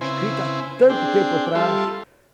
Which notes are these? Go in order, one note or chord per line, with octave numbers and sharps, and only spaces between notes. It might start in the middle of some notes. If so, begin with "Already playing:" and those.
C#3 C4 E4 B4 C5 G#5
C4 D4 G#4 G5
G3 F4 A4 E5 C6